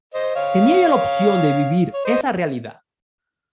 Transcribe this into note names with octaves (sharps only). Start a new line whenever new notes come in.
C5 D#5
C#5 F5
C#5
C5 D#5